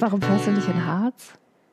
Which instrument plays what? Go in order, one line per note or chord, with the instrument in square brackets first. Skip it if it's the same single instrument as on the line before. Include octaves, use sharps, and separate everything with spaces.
[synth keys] B2 [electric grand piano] D3 F#4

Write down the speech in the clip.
warum fährst du nicht in Harz?